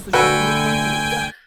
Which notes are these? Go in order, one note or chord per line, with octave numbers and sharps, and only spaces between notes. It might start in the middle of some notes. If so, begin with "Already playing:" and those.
D3 A3 F#4 A4 B4 G5 G#5